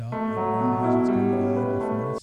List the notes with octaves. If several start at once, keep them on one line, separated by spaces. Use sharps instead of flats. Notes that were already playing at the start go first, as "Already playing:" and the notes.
A3
F#3
B2
E4
G3
C#4
B4
A3